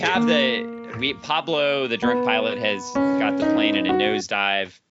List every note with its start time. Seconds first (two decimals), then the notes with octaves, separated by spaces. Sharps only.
0.15 A#3
2.02 B3
2.95 C#4
3.42 D#4
3.89 F#4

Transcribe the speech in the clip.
too. have the we Pablo, the drunk pilot, has got the plane in a nosedive,